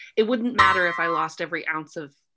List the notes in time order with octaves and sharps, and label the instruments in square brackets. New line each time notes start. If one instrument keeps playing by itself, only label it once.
[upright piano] C6 D6 E6 A#6 B6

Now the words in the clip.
it wouldn't matter if i lost every ounce of